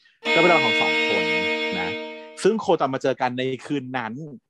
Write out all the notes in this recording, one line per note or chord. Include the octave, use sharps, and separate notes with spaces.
A#3 D#4